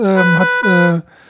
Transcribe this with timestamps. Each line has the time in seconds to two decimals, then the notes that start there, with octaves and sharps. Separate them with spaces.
0.17 B4
0.40 B4
0.63 B4